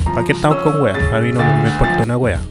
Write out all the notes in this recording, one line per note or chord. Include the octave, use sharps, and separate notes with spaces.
F3 A#5
C#4 E6
C#3 A6
D2 A6
F3 A6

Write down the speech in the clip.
¿Para qué estamos con wea? A mí no me, me importa una wea.